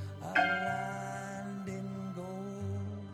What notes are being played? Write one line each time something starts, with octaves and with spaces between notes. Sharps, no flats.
F5 F#5 F6 G6 C7 D#7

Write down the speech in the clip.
are lined in gold.